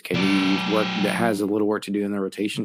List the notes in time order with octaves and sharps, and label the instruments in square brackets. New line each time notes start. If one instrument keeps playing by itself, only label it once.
[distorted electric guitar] F#3 D5